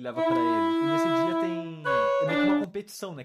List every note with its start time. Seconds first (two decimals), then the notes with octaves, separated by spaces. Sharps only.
0.17 E4
1.86 B4 C#5
2.27 C#3 D4